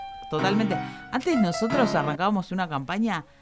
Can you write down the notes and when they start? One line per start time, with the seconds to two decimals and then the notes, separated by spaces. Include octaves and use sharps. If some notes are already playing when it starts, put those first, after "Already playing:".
Already playing: G5
0.38 C3 D#3 G3
0.71 F#5
1.32 E5
1.36 F5
1.54 E5
1.70 C#3 F3 G#3 E5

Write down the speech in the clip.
Totalmente. Antes nosotros arrancábamos una campaña